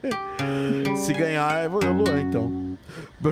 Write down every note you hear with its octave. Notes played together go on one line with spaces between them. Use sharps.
G4
C#3
G3
G#5
F#5
F#2
F#4